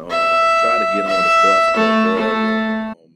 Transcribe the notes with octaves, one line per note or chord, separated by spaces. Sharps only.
E5
E5
A3
A3